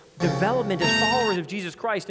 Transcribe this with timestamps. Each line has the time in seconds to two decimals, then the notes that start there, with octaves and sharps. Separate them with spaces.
0.20 C2 C#3 F3
0.81 G1 A3 A#5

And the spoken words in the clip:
development as followers of Jesus Christ.